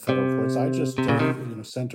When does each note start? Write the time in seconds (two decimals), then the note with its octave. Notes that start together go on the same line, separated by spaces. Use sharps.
0.09 C3
0.98 C3
1.08 A#2 C#3
1.19 C3 D#3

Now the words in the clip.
federal courts. I just, uh, you know, sent